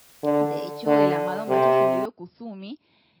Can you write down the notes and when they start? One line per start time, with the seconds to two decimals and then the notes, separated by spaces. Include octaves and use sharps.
0.23 D3
0.86 D3
1.49 C3